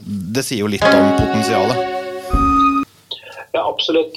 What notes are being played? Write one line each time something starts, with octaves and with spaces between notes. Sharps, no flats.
G#3 C#4 F#4 C#5
C#4 D#6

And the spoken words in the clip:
Det sier jo litt om potensialet. Ja, absolutt.